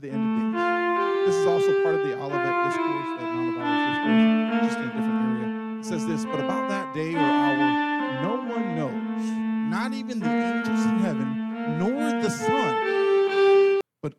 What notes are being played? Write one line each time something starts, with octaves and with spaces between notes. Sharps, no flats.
A3
F4
G4
F4
E4
E4
D4
A3
A#3
A3
A3
A3
C4
D4
D4
C4
A#3
A3
A#3
A3
A3
A#3
A#3
A4
G4
G4